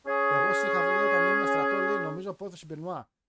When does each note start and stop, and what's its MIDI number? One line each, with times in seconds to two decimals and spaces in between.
0.07 2.17 61
0.07 2.17 68